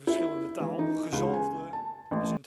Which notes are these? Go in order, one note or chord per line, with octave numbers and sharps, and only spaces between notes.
E4
E3
D#4
C#2
G#5
A5
A1